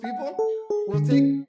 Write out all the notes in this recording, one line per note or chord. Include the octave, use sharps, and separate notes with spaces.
F#5
A4
G#4
D3
C#4